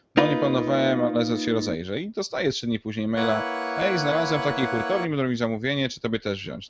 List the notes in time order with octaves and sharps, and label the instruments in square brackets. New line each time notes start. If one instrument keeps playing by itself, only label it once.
[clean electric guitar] A#3 D#4 F4 B4
[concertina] A#3 E4 B4 C#5 F#5 F#6